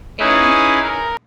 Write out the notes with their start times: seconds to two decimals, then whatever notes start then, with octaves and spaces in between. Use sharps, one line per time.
0.20 C#4 D#4 E4 G#4 B4
0.83 A#4